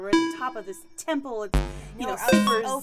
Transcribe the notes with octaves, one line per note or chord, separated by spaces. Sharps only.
E4
G1
G#3 C5
C#6